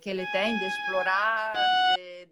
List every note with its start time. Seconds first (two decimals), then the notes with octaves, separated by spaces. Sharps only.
0.21 G#5
1.55 F#5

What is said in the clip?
que ele tem de explorar, de